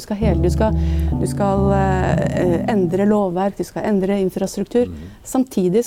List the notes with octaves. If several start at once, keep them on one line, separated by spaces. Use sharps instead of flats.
D2 C#3 E3
D2 D3 E3
E2 C#3 B3 D4
D2 C#3 A3 C#4
E2 C#3
E3 G3
B3 D4
A3 C#4
B2 G3 B3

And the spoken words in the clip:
skal, hele, du skal du skal uh, endre lovverk, du skal endre infrastruktur. Mm. Samtidig